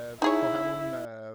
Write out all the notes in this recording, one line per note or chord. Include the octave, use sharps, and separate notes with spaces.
D#4 E4 G#4 C#5